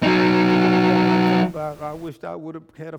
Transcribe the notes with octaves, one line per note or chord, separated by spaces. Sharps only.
F#3 D#4